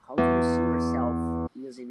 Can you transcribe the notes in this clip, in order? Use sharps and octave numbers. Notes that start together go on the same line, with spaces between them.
E2